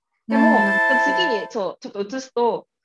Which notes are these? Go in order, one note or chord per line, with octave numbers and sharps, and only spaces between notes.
E4 C5 A5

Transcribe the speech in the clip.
でも、うん、次にそうちょっと移すと